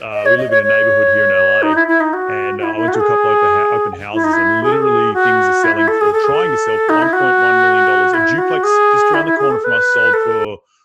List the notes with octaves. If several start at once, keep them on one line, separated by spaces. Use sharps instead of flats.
D#5
C#5
D#5
C#5
C#5
D#4
E4
E4
D#4
F#4
F#4
E4
E4
F#4
A4
G#4
E4
D#4
E4
G#4
A4
G#4
F#4
E4
E4
A4
G#4
A4
G#4
A4
D#4
E4
F#4
E4
F#4
G#4
E4
E4
G#4
A4
B4
A4